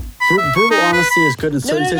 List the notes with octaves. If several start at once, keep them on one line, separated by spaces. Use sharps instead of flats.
B5
E5
C#6
D#4
B4
B5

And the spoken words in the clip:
br- brutal honesty is good in No, certain no, no.